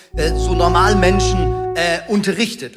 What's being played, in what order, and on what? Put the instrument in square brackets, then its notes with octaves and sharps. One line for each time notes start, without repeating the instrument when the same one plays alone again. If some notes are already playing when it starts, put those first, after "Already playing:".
[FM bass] A1 [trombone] F#4